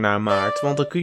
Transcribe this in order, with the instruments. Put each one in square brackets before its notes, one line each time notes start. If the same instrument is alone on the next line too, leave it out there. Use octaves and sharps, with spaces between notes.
[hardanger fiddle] D5